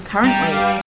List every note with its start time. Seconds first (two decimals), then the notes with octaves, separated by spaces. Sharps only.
0.24 G3 A3 G5 A#5
0.51 G2 G4 F5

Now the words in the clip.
current weight